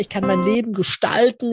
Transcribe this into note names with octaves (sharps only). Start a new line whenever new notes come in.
C4